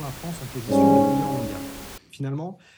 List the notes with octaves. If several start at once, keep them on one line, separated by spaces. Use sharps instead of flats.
G#2 G3 C#4